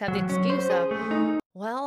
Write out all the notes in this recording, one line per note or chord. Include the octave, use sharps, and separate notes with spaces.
F#3
C#4
C5
G#4
A3
D#4